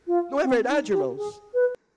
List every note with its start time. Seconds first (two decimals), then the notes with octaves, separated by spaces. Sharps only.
0.07 F4
0.43 C4
0.68 D#4
0.92 G4
1.17 G#4
1.54 B4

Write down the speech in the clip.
Não é verdade, irmãos?